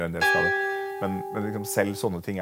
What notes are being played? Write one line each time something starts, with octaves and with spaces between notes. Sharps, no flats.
G4 G#5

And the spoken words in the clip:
gjør en del skade. Men, men liksom selv sånne ting